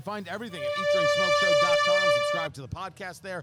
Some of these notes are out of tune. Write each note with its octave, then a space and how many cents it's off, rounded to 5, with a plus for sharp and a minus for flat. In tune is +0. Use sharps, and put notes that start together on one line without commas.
D5 -5